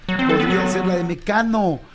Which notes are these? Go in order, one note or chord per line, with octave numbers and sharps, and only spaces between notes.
F#3
C4
A4
B3
F#3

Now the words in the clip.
podría ser la de Mecano,